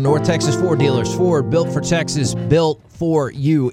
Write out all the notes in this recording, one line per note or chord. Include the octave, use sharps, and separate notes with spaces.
A2 F3 E4 G4
F4 A4
A2 F3 G4 A#4
C3 F3
A#2 F3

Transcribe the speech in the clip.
North Texas Ford dealers. Ford, built for Texas, built for you.